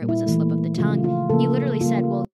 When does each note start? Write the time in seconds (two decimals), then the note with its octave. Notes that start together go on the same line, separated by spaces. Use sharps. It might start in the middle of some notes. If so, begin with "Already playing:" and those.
Already playing: A#2 G3 A#3
0.09 E4
0.26 E3 A3
0.78 C#3 F3 A3 F4
0.91 F4
1.04 F4
1.29 C#3 F3 A#3 A4
1.81 C#3 G3 A#3 F4
1.99 F4